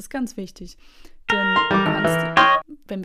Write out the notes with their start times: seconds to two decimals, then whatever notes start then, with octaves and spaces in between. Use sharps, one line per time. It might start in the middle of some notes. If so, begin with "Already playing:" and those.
1.30 A#4
1.56 C6
1.71 G3 D6
1.86 G#1
2.04 E3
2.37 C#5 D#5 G5 C6 F6